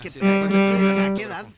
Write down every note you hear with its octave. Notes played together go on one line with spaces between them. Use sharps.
G3
G3
G3